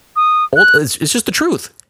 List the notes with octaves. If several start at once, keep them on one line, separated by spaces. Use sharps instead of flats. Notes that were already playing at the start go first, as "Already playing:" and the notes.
D#6
F#6